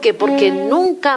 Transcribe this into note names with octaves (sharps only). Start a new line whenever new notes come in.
C#4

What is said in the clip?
qué? Porque nunca